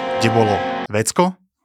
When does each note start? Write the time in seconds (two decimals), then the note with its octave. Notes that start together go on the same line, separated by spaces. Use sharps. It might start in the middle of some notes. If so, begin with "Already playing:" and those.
Already playing: F#3 A#3 C4 C#4
0.46 F#3 A#3 C#4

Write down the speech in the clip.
kde bolo vecko